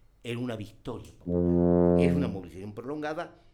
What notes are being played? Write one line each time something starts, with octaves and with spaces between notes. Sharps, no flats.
F2